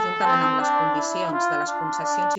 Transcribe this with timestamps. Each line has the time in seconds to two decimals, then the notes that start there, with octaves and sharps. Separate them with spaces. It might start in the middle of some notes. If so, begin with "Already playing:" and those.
Already playing: A4
0.24 C4
0.61 D4
0.96 E4
1.32 F4
1.67 D4
2.02 D4